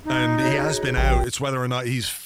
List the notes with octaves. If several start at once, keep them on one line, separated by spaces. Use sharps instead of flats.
D#4
F#4 G#4 C#5
A1 G4 G5